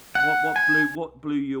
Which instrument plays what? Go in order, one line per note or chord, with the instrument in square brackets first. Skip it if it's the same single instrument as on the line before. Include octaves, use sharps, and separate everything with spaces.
[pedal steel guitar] F#5
G#5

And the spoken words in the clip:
What what blew what blew you?